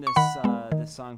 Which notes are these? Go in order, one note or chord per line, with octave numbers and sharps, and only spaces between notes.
C#6
D#3 F#5 B5
G#3 B3
D#3